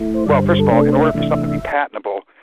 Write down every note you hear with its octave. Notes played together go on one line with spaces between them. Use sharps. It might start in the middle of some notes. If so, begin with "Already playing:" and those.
Already playing: A3 E4
C5
G2 D3 G3 D5
C5
C5
A4
C3 A3 D4 C5
A4
C5
E5
C3 E3 A3 D4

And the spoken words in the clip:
well, first of all, in order for something to be patentable,